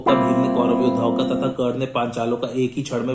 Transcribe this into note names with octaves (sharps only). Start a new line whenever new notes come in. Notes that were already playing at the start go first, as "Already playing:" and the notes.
G3 A#3 C4 E4 F4